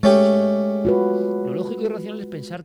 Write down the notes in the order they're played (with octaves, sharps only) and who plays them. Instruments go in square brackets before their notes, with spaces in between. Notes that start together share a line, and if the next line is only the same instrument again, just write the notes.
[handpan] G#3 [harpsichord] A3 C#4 G4
[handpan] F4 F#4 B4